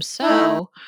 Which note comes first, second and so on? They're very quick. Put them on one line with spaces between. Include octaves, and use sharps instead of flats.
E4 D#4 A3